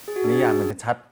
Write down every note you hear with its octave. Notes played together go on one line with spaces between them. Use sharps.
G#4
F#4
D4
G#4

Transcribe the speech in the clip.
นิยามกันชัด